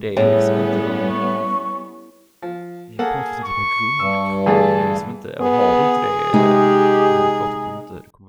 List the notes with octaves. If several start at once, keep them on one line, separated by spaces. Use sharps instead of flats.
A2 G3 B3 C#4 G#4
C#6
F3
A#3 G#4 A4 F#5
C#6
G2 E6
D3 E3 A3 G#4 A5
B3 G#4
C3 G#3 D#4 G4